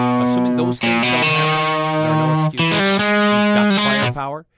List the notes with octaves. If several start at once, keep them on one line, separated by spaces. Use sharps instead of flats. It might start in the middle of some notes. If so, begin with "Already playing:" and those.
Already playing: B2
A#2
B2
D#3
E3
G#3
G3
G#3
G3
G#3
B2